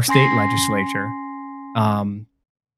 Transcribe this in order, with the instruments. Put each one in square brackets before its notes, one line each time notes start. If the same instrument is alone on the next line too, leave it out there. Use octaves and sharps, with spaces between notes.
[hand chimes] C#4 G#5 C6 A#6 C7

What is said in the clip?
state legislature um,